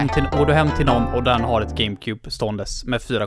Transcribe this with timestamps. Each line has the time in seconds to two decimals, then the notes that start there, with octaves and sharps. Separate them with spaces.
0.08 E2 A3 G4
0.32 D#2 A#2 A3 C4 A#4 E5
0.67 D3 E4 B4
0.87 C#2 F4 G4 C5 E6 A6
1.34 D3 F3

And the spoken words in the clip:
hem till, går du hem till någon och den har ett GameCube ståendes med fyra